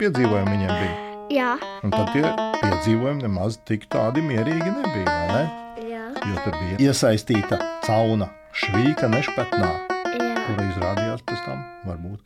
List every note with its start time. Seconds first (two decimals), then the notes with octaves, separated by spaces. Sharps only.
0.15 B3
0.24 A#3
0.47 A3
0.69 G#3
1.62 G3
1.92 A3
2.07 A#3
2.23 A3
2.38 A3
2.54 D#4
2.63 D4
2.72 D#4
3.91 E4
4.15 D#4
4.38 E4
4.51 F4
4.61 E4
4.84 D#4
5.06 D4
5.29 A#3
6.16 C4
6.22 B3
6.37 C#4
6.53 D#4
7.34 G4
7.43 F#4
7.52 F4
7.60 E4
7.83 D#4
8.63 G4
8.74 F#4
8.85 F4
8.97 E4
9.12 G4
9.28 G4
9.40 F#4
9.52 F4
9.63 F#4
9.90 F#4
10.05 F4
10.20 F4
10.36 F#4
10.58 F4
10.82 D#4
10.97 E4
11.28 F4